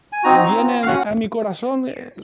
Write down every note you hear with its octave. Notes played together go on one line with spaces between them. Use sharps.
G#5
C4 D#4 F#4 A#5
C4 F4
F5
C#4 F#4 F#5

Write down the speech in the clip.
viene a mi corazón